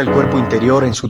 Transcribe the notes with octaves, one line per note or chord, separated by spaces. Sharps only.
F1 F#2 B3 D4 G#4